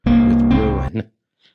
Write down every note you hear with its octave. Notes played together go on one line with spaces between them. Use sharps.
C2 A#3
C2 C4